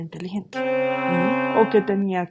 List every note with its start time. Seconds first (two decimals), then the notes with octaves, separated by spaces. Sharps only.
0.53 C#3 C4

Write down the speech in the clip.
inteligente. O que tenía